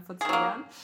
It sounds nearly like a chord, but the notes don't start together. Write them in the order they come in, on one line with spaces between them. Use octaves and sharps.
G#4 D#3 F#3 A#3